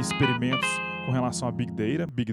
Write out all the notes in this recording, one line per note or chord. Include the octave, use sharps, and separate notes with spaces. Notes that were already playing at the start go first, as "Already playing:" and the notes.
Already playing: F2 D#3 G#3
G#4
G4 B4
D5
G#4 C5